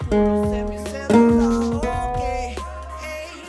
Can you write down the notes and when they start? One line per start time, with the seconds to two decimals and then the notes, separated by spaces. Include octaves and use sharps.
0.12 G#3
1.10 G#3
1.13 A#3
1.83 B3